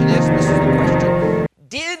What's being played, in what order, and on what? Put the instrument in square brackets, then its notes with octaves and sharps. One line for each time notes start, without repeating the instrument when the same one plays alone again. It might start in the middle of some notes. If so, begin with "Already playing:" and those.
Already playing: [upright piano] C3 A#3 [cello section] D#3
[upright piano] F3
E2
E2
C3
F3
F3
A3